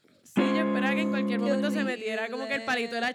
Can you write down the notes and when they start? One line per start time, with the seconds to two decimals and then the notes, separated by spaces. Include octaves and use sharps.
0.37 G#3 C#4 F4 C5 C#5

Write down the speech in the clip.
Sí, yo esperaba que en cualquier momento se metiera como que el palito de la